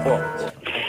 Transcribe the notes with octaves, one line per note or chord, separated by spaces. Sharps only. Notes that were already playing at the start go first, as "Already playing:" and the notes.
Already playing: D#2 D#3 A#3 E5
B4
A#4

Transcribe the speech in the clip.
πω, πω.